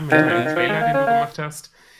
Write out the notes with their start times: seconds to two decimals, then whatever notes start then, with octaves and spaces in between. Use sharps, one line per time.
0.11 D#3
0.27 D#3
0.30 F3
0.45 D#3
0.56 F3
0.69 G#3
0.81 A#3
0.94 C#4
1.07 A#3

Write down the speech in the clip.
mit Gerne, deinem ja. Trailer, den du gemacht hast,